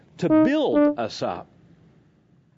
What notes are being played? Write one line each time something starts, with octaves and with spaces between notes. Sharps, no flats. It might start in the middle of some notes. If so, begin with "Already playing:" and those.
D#4
D4